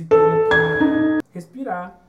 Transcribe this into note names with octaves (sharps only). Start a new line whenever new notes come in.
A4
G#6
D#4